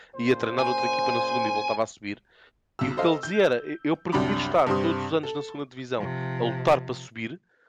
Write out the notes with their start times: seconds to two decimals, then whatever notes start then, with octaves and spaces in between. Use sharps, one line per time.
0.15 A#2 C#3 C5
0.59 G#5
2.79 B1 E6
2.97 A4 C5 D#5 F5
3.23 G6
4.12 C2 F#2 D4 G4 B5 D6
4.66 G2 C3 C4 G4 C6 D#6
5.23 A4
5.96 C3 F3